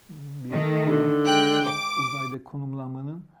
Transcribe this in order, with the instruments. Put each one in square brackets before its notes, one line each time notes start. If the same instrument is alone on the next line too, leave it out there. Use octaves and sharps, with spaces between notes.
[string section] D#3 A3
[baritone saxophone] D3
[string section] G#3 G5 F#6
D6